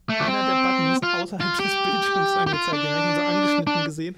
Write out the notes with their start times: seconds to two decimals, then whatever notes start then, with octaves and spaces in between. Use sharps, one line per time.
0.09 A3
0.20 D4
0.27 C4
1.03 F4
1.41 F4
1.60 G4
2.47 G4
2.53 F4
2.73 D4
3.67 D4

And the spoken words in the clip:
einer der Buttons außerhalb des Bildschirms angezeigt. Den habe ich nur so angeschnitten gesehen.